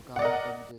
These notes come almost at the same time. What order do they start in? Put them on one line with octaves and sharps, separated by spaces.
F#5 D5 D#5 A#4